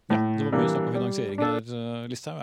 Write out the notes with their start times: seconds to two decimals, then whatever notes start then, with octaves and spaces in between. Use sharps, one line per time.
0.10 A2
0.52 E3 G3 A#3 D4
0.95 G3
1.38 D4 A4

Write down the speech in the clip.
Ja, det var mye snakk om finansiering her, øh, Listhaug.